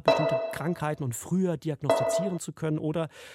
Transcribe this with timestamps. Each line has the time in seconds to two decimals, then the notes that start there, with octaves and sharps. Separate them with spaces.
0.08 E5
1.89 E5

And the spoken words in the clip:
bestimmte Krankheiten und früher diagnostizieren zu können oder